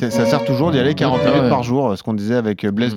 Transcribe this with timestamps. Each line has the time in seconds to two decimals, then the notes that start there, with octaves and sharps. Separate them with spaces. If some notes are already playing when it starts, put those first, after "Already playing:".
0.11 B2 A#3 A#4 C#5
0.61 F#2 C#3 E3
1.12 E2 D3 A#3 B4 D5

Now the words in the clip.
ça- ça sert toujours d'y aller 40 Ah minutes ouais. par jour, ce qu'on disait avec Blaise Mm.